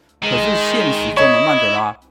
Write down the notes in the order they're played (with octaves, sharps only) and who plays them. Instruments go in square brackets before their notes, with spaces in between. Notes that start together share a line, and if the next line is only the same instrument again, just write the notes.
[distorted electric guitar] D#3 [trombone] G#3
[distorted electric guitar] E4 [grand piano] C#5 [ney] D#5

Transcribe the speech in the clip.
可是现实中的曼德拉